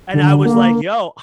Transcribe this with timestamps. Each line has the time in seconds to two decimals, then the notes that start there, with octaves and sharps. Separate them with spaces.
0.14 D3
0.45 A#3